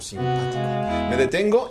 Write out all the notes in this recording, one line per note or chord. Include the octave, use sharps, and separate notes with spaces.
C3 B3 F#4 F#5
C3 G#3 F5
E2 E4